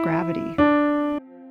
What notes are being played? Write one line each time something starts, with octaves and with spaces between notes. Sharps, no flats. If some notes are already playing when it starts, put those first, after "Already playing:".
Already playing: E4
D4